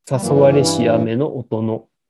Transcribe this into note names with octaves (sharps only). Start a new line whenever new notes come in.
G3
G2 E3 F#3 A#3
G3 B3
A#3 C#4
C#4 E4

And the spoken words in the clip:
誘われし雨の音の、